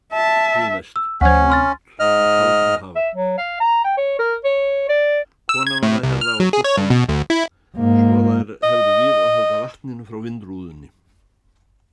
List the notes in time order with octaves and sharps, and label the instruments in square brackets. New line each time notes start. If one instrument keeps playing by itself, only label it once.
[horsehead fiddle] E5 [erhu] A5
[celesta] E6
[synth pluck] D2 F3 [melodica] C#4 [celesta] F#5 G#6
[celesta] C6 F6 A6
[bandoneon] G#2 D#5 F6
[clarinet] E5
F#3
F5
A#5
G5
C#5
A#4
C#5
D5
[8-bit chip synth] E6
G#6
A2
C2
F6
F#3
G#4
C#5
G2
B2
D2
E4
[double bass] G#2 A#3
[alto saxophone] D#5